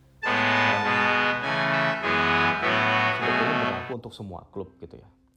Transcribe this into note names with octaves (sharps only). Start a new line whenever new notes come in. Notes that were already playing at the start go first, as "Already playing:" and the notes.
A2 G#3 B3 A5
B2 G#3 B3
C#3 E3 A3 G#5
E5
F#2 E3 G#3 B3 G#4
A2 F#3 B3 E4
F#4
B2 F#3 A3 G#4